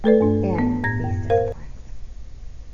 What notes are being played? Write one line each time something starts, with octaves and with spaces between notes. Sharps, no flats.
A3 A4 B4 D5
G2 D4
B3
A2 G#6 A#6
F#2
A#4 C5 F5